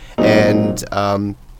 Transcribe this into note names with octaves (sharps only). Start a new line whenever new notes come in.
A#2 F#3 G#3 C4 D#4